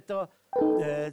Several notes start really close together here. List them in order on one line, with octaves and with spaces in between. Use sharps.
G5 B4 A4 D#4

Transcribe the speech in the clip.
to, e,